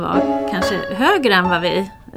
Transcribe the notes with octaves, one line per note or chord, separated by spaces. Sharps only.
C#4 D4 G#4 C#5 E5
C#5 C#6 G#6
A5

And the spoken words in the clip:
var kanske högre än vad vi